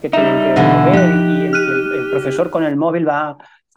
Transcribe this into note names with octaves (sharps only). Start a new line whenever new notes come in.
G3 D#4 E5
B2 D3 E3
F3 D#4 G4 F#6
F6 F#6 D#7